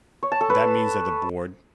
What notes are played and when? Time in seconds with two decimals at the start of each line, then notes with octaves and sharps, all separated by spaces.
0.23 C#5
0.32 A5
0.41 A4
0.50 B4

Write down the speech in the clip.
That means that the board,